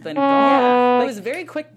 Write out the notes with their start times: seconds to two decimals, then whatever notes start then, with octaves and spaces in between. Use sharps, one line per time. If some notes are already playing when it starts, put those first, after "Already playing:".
0.17 C#4
0.58 B3